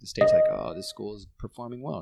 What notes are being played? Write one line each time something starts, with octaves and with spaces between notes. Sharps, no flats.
D#5